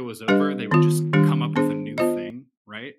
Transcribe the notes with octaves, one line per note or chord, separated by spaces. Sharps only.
G3 D4 G4 B4 D#5
D#3 B3 F4
D#3 G3 D4 G4
B3 D4 G#4 C5
B3 F4 C5 D#5